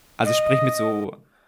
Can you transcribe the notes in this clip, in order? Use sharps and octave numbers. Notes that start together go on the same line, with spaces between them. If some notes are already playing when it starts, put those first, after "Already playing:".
D#5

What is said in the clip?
Also sprich mit so